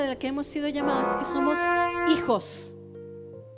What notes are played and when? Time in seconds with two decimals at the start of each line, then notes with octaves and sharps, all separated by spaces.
0.79 F3 F#3 G#3 B3 C#4
1.28 F4